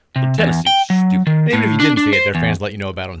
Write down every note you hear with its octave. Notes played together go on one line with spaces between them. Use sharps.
C3
E2
G5
F#3
D#3
A2
D4
D4
C5
E2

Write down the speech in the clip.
Tennessee was stupid. and even if you didn't see it, their fans let you know about it on